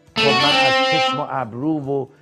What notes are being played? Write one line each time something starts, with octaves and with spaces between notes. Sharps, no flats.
A3
F#4
D4
C4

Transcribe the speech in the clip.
خب من از چشم و ابرو و